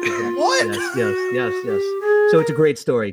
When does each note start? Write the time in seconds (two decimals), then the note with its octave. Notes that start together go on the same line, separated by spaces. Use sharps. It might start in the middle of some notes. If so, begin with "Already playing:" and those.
Already playing: F4
0.96 F#4
1.67 G4
2.01 G#4
2.37 A#4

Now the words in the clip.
because that- What? Yes, yes, yes, yes. So it's a great story.